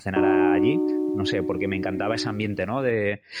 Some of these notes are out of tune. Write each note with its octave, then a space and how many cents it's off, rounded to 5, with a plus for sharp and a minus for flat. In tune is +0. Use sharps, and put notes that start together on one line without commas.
D#4 -40 F#4 +0